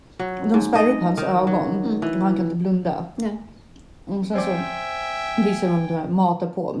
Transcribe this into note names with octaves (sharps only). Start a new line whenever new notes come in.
F#3
G#2
D#5
D#3
F#3
E3
C4 D5 E5 G5 G#5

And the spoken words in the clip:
de spärrar upp hans ögon Mm. och han kan inte blunda. Ja. Och sen så visar de de här, matar på.